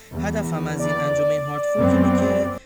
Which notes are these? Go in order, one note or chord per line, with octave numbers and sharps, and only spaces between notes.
E2
D5
F#2 B3 C4